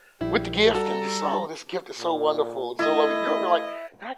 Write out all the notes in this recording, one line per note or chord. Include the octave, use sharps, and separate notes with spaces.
A#1 G3 E4
G3 F#4 A4 A#5
A#2
A3 E4 D#5